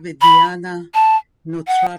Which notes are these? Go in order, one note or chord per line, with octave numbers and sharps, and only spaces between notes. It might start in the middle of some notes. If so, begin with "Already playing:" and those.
B5
A5
F#5